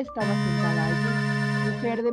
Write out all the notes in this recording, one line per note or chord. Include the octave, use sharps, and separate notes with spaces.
C#3 G#3 A6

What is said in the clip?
estaba sentada allí, mujer de